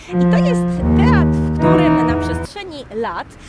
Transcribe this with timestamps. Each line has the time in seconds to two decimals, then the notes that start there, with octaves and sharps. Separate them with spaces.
0.11 F3
0.79 D#2
1.59 E3 D#4
2.07 E2 E3